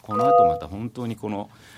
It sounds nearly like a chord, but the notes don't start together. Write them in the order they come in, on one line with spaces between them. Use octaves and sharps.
D#6 B4 F5